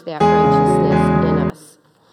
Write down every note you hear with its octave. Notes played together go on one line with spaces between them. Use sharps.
E2 G#3 G#4
C#3
F#3
E2 G#3 G#4
E2